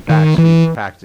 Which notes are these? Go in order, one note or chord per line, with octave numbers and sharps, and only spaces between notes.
D#3
E3